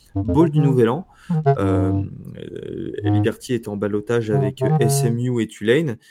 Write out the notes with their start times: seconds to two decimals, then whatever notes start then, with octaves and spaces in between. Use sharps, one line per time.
0.16 G2
0.28 F2
0.40 C3
0.51 D#3
1.30 F3
1.34 D#3
1.46 C#3
1.58 G2
3.01 G#2
4.33 C#3
4.42 C3
4.61 C3
4.69 D#3
4.78 C#3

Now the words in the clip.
bowl du Nouvel An. Liberty est en balotage avec SMU et Tulane.